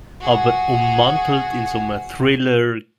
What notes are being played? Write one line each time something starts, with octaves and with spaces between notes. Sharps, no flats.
F#4 G#4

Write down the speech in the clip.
aber ummantelt in so einem Thriller,